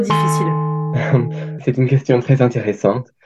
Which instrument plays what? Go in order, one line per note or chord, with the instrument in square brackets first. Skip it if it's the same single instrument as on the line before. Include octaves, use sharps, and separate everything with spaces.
[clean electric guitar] D#3 A4 G#5 C6